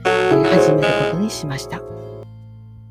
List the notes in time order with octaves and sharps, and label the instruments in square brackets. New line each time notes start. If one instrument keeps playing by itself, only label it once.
[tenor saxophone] F#3 [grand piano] F#4 A4
[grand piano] E4 G#4
[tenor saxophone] F#3
[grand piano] C#5
G#4 C5
[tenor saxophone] G#3